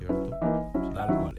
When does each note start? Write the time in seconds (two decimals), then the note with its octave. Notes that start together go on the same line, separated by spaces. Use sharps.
0.09 F#3 C#4 E4 B4
0.32 E5
0.41 E3 A#3 D#4 D#5
0.74 F#3 C#4 E4
0.99 F#5
1.08 D#3 F#3 C#4 E4 E5